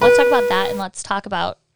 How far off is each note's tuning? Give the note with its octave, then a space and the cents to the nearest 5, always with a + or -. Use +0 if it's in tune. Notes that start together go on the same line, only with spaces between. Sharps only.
B4 -30